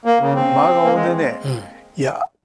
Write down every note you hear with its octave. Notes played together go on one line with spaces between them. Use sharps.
A#3
C#3
C4
A#3
G#3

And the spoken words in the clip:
真顔でね、い。や、